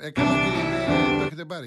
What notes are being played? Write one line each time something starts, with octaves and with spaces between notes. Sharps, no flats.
C2 C3 E3 B3 D4
E4
E2 D3 G3 C4 D4